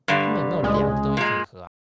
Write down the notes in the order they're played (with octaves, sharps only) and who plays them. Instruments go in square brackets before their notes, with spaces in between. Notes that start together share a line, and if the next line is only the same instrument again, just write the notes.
[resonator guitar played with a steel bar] G2 D3 G3
[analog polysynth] C#2 G#3
[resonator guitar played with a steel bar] A#2 G#3